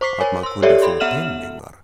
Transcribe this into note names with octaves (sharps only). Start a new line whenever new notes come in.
C5 C#6 D6 B6 C7
A#4 C#5 G#5
C6 E6
G4 A4 C#5 D5 E5
A4 B5 C6
B3 E5 F#5 F6 E7 F#7